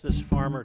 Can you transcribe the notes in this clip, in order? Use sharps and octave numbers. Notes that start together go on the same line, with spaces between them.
D3
D3